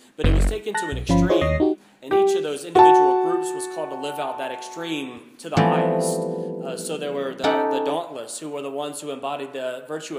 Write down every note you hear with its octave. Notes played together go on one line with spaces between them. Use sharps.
F#1
A5 F#6 A#6
B1
G1 F3 C#4 F4 B5
E4 F4 G#4 C5 C#5 D#5
D#2 C#5 D#5 D#6 A#6 C7
D#4 F#4 G4
G4
F#4 A5
E3 F3 G3 A3 B3 C4
C#4 D#4 G4 A4 F#5 G5